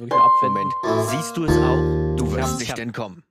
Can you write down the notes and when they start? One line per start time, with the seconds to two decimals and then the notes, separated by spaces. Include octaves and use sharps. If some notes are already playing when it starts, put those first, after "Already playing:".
0.11 C6
0.84 F#2 A2 E3
1.08 A#3 F5
1.48 D#2 A#2 F3
2.42 C4